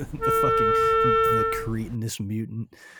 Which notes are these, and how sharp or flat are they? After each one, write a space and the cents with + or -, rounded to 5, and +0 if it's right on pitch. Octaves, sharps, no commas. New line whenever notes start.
A4 +35